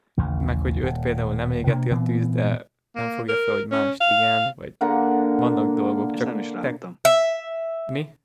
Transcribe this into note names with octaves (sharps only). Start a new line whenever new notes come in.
A1 D#2 C#3
D#1
B2 A#3 D4
A#2 E3 B3 C4
A#3
A#4
C#4
F5
D3 A#3 D4 F#5
E5